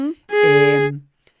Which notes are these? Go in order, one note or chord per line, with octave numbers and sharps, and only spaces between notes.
G#4